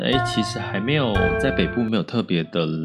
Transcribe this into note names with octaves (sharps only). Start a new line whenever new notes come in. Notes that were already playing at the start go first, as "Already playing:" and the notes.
G2 A#2 F4
C2 F#2 A3 G5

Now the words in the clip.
诶，其实还没有在北部没有特别的